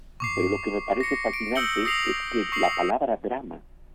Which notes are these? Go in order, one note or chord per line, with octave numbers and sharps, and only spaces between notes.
C#6 D6 C7
A#6 C#7
D7
D#6 E6 G6 C#7 F#7 G7
D#6 A#6 C7 F7 F#7
C#6 C7 F#7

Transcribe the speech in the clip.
Pero lo que me parece fascinante es que la palabra drama